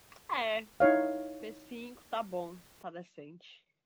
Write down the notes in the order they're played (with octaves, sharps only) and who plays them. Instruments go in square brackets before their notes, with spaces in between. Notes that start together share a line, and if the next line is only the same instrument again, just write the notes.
[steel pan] D#4 E4 C#5 F5